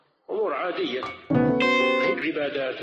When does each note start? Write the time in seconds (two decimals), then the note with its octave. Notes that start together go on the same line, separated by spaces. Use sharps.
1.03 D6 C#7
1.30 D2 C3 D#3 B3 C#4
1.48 A3
1.62 F#4 C5
1.78 F#4 G4
2.05 F4